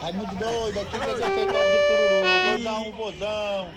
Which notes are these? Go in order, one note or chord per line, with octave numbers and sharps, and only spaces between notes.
G4
D5
F#4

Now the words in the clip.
Raimundo doido, aqui vai ser feito do Tururu. 2x1 bodão.